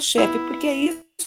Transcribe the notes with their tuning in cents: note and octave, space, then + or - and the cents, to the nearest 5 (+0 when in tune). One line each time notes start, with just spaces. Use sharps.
B3 +0 E4 +0 E5 +0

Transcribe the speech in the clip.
chefe, porque é isso